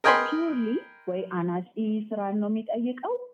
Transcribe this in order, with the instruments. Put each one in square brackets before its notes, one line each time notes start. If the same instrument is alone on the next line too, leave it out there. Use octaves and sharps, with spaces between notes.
[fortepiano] A#4 D#5 G5 G#5 B5 C6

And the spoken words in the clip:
purely ወይ አናጺ ስራን ነው የሚጠይቀው